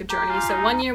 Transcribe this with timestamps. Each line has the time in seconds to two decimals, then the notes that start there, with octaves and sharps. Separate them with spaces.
0.09 G4 A#5
0.30 F4 G#5
0.49 D#4 A#5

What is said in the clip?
a journey. So one year